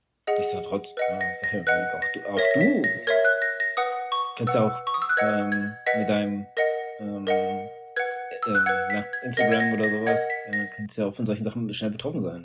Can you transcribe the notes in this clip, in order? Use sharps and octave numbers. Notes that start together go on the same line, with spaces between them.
G#4 D#5 F#5
B4 D#5 F#5
A#6
A#6
B4 D#5 F#5 F#6
A#6
A#4 C#5 E5 A#6
B6
A#6
B6
A#6
A#4 C#5 E5 G#6
F#6
A#6
A#6
B4 F#5 D#6
C#6
B4 F#5 E6
C#6
D#6
E6
F#6
B4 D#5 F#5 G#6
G#6
B4 D#5 F#5 B6
A#4 D#5 F#5 A#6
A#4 D#5 F#5
B4 F#5 G#6
E6
F#6
B4 F#5 G#6
B6
G#6
A#4 D#5 F#5 A#6
G#6
A#6
A#6
A#4 D#5 F#5 G#6
B6
A#6